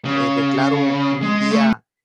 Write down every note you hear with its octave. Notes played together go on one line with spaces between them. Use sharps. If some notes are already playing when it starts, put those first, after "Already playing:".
C#3
G#3
A3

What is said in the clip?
Eh, declaro un día